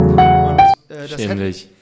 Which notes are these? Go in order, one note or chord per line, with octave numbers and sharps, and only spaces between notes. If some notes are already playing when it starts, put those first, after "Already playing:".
Already playing: E2 C#3 F#3 A3
F#5
G5